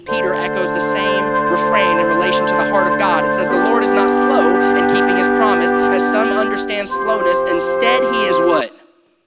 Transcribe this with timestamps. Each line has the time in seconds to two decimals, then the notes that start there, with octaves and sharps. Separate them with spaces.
0.08 D3 A3 D4 A4 C5
3.49 B3 D4 G4
6.89 F3 C4 G4 C5